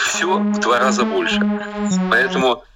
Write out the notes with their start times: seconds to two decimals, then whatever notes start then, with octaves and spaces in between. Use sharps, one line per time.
0.14 G#3
1.01 A3
1.31 G#3
1.60 G#3
1.91 F#3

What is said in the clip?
все в два раза больше. Поэтому